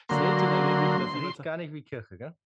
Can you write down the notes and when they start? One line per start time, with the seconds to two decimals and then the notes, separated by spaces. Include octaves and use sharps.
0.09 D3 F#3 A#3 C6